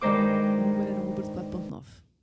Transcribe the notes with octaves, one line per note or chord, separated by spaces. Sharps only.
G2 D#3 G#3 D#4 C5 D6